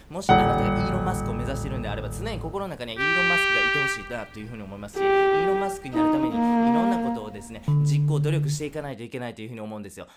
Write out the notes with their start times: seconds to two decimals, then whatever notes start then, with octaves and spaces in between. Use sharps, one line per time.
0.29 D#1 A1 D3 G3 F#5
2.98 G4
4.98 G4
5.94 D#4
6.33 A#3
7.68 D3